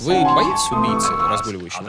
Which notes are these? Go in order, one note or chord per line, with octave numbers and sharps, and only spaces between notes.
D#3 F#3 C#4 F#5 A5
G#5 C6
A5 C#6
C3 E3 A3 C6 D#6
C#6 E6
C#6 E6
C#6 E6